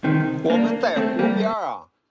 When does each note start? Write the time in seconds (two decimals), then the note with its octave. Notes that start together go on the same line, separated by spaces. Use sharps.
0.04 C3 D#3
0.50 A#3 D4
0.96 A3 C4
1.19 G3 A#3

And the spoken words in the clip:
我们在湖边啊。